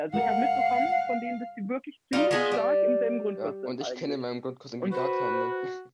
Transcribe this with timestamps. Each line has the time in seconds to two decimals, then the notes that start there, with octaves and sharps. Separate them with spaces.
0.14 G#3 A#4 F5 F#5
2.13 G3 D#4 F4
2.31 G#3 B3 F4 G#4
2.52 G3
4.92 F#4 B4 C5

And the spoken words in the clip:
Also ich habe mitbekommen von denen, dass die wirklich ziemlich stark im selben ja. Grundkurs sind Und ich kenne in meinem Grundkurs irgendwie Und gar keinen.